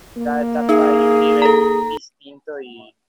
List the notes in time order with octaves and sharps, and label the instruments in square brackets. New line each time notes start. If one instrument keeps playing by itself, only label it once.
[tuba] A#3
[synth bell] D#4 [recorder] G#4
[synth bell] A4 A#5